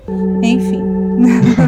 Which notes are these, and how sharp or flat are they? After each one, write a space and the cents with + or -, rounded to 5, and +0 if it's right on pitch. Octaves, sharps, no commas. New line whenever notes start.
F#3 +45 A4 +0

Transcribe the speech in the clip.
Enfim.